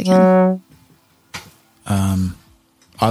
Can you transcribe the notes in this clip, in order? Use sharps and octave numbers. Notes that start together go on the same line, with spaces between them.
F#3